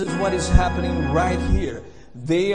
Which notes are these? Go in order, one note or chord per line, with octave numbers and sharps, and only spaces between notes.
D#2 F3 B3 C#4 G#6 D#7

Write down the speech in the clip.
is what is happening right here. They